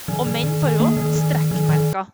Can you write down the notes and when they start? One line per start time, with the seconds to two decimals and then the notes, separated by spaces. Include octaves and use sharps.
0.08 D#3
0.27 D#3
0.43 D#3
0.62 D#3
0.80 A#3
0.97 D#3
1.15 D#3
1.33 D#3
1.51 D#3
1.69 D#3